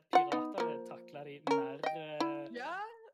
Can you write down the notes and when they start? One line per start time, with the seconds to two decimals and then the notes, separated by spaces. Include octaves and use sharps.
0.13 F4 F#5
0.32 B3 D#4
0.58 F3 A#3
1.47 C#4 A#4
1.83 D#5 G5
2.20 E4